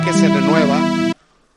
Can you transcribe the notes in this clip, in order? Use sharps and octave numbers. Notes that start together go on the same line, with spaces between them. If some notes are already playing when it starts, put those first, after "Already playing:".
Already playing: E3 E4
G3
B3 E4